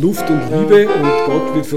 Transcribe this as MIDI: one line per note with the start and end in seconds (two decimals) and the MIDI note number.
0.17 0.45 40
0.17 0.45 51
0.17 0.45 53
0.17 0.45 65
0.17 0.45 66
0.50 0.75 51
0.86 0.97 52
0.86 0.97 59
0.86 0.97 67
1.02 1.26 65
1.02 1.26 69
1.28 1.61 40
1.28 1.61 47
1.28 1.61 60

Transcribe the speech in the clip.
Luft und Liebe und Gott wird für